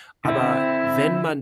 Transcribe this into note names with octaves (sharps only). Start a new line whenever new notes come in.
D3 C4 E4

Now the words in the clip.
Aber wenn man